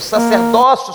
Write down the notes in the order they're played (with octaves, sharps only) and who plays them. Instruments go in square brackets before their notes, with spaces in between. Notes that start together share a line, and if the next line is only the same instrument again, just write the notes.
[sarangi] A#3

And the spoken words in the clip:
sacerdócio